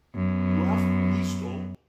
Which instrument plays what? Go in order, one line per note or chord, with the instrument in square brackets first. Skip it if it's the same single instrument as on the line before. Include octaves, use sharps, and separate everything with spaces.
[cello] F#2 B3